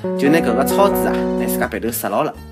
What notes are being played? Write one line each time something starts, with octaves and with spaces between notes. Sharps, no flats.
F#3
B3
B3
F#3
B3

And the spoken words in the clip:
就拿搿个草纸啊，拿自家鼻头塞牢了。